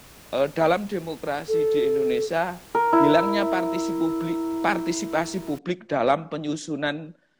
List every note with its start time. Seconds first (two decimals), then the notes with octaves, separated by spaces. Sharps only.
1.48 A4
2.75 A#4
2.93 E4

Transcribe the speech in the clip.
eh, dalam demokrasi di Indonesia hilangnya partisipasi publik, partisipasi publik dalam penyusunan